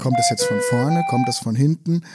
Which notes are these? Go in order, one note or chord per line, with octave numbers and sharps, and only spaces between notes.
F5
B4
G5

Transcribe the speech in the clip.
Kommt das jetzt von vorne? Kommt das von hinten?